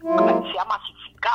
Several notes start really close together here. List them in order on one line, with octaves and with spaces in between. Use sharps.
E4 F4 F#3 G#3 A#3